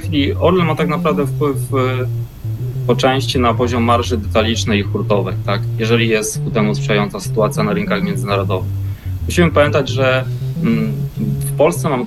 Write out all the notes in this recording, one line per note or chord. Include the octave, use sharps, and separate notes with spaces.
G2
F#2
C3
B2
F3
F3
F#3
C3
B2
A#2
A2
B2
C3
B2
C3
C3
B2
A#2
F2
A2
F#2
G2
G#2
F#2
F#2
F2
F2
F#2
G2
G2
G#2
A#2
A#2
A2
A#2
D3
C#3
C3
C#3
D#3
F3
F#3
F3
B2
A2
G2
G#2
G2
F#2
E2
F2
F#2
G#2
A2
A#2
B2
B2
C3
E3
D#3
C#3
C#3
C3